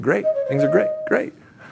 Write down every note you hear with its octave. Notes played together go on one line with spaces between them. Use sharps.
D#5
C#5
C5
D#5